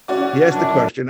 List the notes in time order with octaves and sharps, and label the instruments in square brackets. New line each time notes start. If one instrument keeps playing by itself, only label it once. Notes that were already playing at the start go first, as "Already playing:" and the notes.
[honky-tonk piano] C#4 F#4 D5
[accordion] F#2 D4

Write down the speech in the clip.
He asked the question.